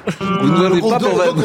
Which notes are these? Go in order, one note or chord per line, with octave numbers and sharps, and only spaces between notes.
G3
F#3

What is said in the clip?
Vous ne votez pas pour.